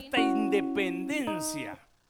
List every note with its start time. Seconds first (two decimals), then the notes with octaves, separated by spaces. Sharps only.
0.17 C#4 E4 F#4
1.27 D#4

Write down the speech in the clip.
Cierta independencia,